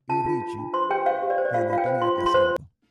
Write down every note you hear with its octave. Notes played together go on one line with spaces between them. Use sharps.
F4 A5
F4
F4
D4
C5 C6
G4 G5
C5 F5
G4
D5
C5
D5
F4 F5
F4 F5
G5
C5
F4 C6
F4
C6
C5